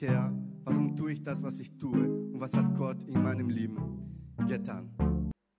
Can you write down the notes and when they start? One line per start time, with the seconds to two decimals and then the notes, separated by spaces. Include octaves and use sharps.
0.08 C3 D#3 G3
0.69 D3 F3 A3 D4
1.31 D#3 G3 C4
1.93 D#3 G#3 C4 D#4 G#4
2.53 C#3 F#3 A3
3.15 G#2 E3 G3 B3 D#4
3.76 D2 C3 E3 G3
4.38 A#2 G3 A#3
4.99 D2 D3 F3 A3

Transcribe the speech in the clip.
her, warum tue ich das, was ich tue und was hat Gott in meinem Leben getan.